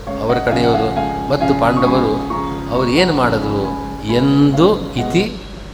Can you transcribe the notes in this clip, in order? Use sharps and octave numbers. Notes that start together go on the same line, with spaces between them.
C#2 C#5 F5
D#5 F#5
C#3 F3 F5 G#5
F#5
F5 G#5
C#2 F5 G#5
C#3 F3 F5 G#5
D#6
C#6
C#2 G#5 B5
C#3 F3 A#5 C#6
C#2 A#5 C#6
F#5 A#5
C#3 F3
G#5 B5
C#2 G#5 B5
B2 G#3 G#5 B5
C#2 C#5 F5
B2 G#3 D#5 F#5